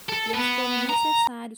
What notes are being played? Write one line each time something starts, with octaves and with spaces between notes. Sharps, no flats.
A4
B3
A#5